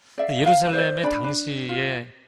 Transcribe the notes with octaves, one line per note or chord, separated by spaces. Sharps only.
D5 E5 F5
A#4 F5
C5 D5 E5
D4 D5 B5
D4
F4